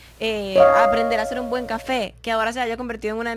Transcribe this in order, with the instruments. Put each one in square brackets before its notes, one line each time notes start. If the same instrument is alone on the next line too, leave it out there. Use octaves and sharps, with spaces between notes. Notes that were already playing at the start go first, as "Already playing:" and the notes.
[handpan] C#5 D#5 F5